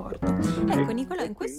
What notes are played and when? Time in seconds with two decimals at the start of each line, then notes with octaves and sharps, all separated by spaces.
0.22 F#2 F#3
0.39 G#2
0.45 E3
0.56 A2 G#3
0.67 F#3
0.73 C#3